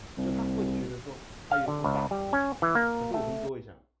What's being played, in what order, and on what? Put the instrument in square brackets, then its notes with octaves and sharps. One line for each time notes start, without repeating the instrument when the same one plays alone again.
[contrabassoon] C2
[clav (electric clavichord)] F5
D3
C#2
G3
C#4
E3
A#3
A3